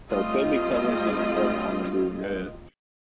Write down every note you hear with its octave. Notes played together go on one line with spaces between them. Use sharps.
G3 A3 C4 F4 D#5